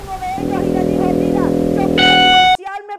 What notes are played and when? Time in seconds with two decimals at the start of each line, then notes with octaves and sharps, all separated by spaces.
0.36 E1
1.99 F#5